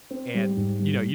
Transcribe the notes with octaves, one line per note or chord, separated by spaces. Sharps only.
C4
G3
G#2
G3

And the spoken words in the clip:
and you know, you